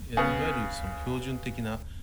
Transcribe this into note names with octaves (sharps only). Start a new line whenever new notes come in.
C#3 B3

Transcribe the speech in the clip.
いわゆるその標準的な